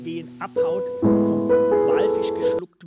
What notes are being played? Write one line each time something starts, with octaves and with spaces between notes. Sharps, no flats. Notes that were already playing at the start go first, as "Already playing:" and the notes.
Already playing: B2
B4
A2 G#3 B3
B4
G#4
B4
A4
B4